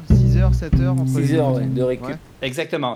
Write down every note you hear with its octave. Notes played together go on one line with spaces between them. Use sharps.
B1 G3
C3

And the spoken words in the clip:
6 heures, 7 heures entre 6 heures de récup. Exactement.